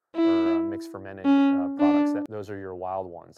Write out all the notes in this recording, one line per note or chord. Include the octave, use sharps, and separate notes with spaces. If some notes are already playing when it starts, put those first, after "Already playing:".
E4
C#4
D4